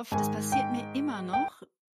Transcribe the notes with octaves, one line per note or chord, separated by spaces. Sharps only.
G#2 D#3 G#3 G#5
G5
G5